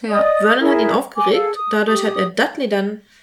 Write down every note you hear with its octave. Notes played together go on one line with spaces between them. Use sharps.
D5 D#5 D#6
E4 G#4 A#4
G#5 D6
G#4 A4 F5
D#6
G4 D#6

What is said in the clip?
Ja. Vernon hat ihn aufgeregt, dadurch hat er Dudley dann,